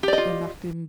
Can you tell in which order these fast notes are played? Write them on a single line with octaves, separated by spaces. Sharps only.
G4 D5 D#5 F4